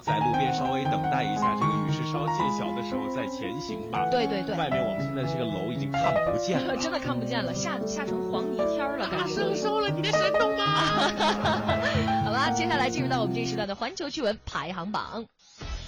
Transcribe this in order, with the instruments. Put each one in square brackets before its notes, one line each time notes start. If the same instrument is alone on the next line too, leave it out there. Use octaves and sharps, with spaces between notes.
[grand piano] D#3 A#5
G#5
C4 G5
F#5
C4
G5
D#3 G5
F#5
C4
F#5
G#3
C6
D#3 C#6
D#3
F4
A#5
G#3 B5
F4
C4
C#4
F4
A3
E3 F#5
C#4
E3
G3 E5
C#3
E3
E3
C#3
F5
E3 E5
D#5
F4 D5
C4
C4
B2
C4
G3
A3
F#3
A3
E4 D5
E4
F#3
A3
C#4
D#3
A3 D#5
D5
D#5
C#4
D#3
G#3
G#3
A2
A2 E5
A2
G5
A2
A#3 F#5
F3
C3
F3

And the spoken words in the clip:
在路边稍微等待一下，这个雨势稍见小的时候再前行吧。对对对外面我们现在的这个楼已经看不见了， 真的看不见了，下下成黄泥天儿了，感觉都。了你的神动吧！好吧，接下来进入到我们这一时段的环球趣闻排行榜。